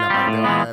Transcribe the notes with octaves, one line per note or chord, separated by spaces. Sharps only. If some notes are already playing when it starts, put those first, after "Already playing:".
Already playing: F4
G3 C4
A2
E3 G#3 B3